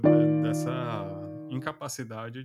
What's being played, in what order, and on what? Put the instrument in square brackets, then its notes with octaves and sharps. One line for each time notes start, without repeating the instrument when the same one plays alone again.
[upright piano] D#3 F4 D5